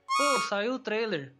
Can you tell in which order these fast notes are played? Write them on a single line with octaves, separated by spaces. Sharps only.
C#6 D#6 F6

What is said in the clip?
Pô, saiu o trailer.